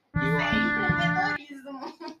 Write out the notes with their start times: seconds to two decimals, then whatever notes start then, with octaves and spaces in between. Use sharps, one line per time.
0.16 E3 D4
0.52 A3 C4
0.89 E3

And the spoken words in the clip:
Isso Eu é acho. empreendedorismo.